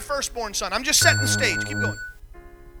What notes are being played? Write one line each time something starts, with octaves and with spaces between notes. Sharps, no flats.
G#2 F#6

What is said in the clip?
firstborn son. I'm just setting the stage. Keep going.